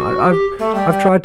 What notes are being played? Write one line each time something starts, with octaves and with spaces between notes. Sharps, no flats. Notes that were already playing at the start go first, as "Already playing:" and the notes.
Already playing: F#4
G4
A3
G3
G3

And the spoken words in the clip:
I, I've I've tried